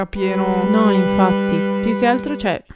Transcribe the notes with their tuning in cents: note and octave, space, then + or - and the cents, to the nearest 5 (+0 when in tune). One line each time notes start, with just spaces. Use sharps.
G3 +15 B4 +0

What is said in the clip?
appieno. No, infatti, più che altro, cioè,